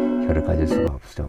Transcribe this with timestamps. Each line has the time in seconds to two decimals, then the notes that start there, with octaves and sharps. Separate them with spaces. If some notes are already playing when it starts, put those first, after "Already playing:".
Already playing: B3 D4 F#4 C#5
0.70 A3 E4 B4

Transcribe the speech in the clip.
혀를 가질 수가 없죠.